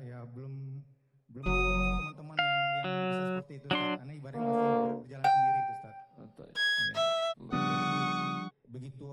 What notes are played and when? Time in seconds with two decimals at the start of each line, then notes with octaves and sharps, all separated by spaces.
1.46 F#1 F#3 D#6
2.39 F5
2.84 F#3
3.71 F#3 D4 C6
4.35 D2 A#3
5.24 G5
6.56 G#6
6.95 E5
7.53 C#3 F3 G3 B3 D4 F#5 C#6 D#6